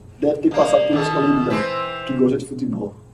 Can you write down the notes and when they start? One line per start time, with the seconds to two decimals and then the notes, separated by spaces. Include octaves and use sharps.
0.51 G2 A#3
0.91 B2 D#3 A3
1.50 E3 C4 B4